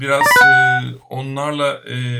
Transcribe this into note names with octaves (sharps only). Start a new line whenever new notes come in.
A#5
D5
B5
B4
F#5